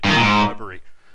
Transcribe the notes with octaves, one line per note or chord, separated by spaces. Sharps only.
G2
D#3
A#2
G#2